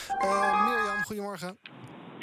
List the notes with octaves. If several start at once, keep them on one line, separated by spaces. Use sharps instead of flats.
G5
C6
D6
G#5
D#6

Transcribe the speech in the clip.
Uh, Mirjam, goedemorgen.